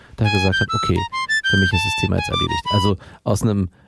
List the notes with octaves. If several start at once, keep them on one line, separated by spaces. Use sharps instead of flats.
G#5
G6
E6
A#5
C6
A6
G6
A5
G#5
D6
A#5
B5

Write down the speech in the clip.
dass er gesagt hat, okay, für mich ist das Thema jetzt erledigt. Also aus einem